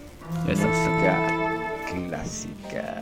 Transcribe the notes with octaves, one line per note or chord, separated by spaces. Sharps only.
E3 F3
E4 A4